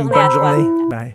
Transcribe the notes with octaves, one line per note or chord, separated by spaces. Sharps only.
C5 A#5 B5 E6
E4